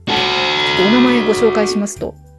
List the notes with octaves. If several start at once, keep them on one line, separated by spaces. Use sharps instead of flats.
F#4 A4